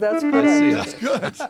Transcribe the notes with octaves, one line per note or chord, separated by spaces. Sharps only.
E4
D4
C#4
D4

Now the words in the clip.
That's correct. I see. That's good.